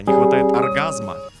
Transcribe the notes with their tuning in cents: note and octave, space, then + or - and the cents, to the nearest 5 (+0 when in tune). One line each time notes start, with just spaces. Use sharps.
G3 -10 C#4 -45 G#4 +0
C#5 -15 D#6 +25